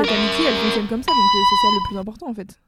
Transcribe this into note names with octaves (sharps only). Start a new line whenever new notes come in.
A#4 E5
B5